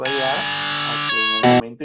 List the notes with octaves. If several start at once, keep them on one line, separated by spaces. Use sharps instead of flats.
D3 G#5
C#5
B2 E3